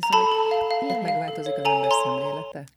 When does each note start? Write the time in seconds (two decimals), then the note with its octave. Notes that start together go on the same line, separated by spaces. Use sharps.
0.03 A#5
0.13 A4 A5 B5
0.32 A4
0.51 F5
0.71 F5
0.90 F5
1.08 F5
1.28 A4
1.46 C#5
1.65 A4 G#5 A#5
1.84 C#5
1.91 A#5 C6